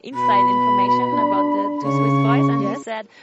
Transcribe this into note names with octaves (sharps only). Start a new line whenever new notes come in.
B2 B5
D4
C#3 C#6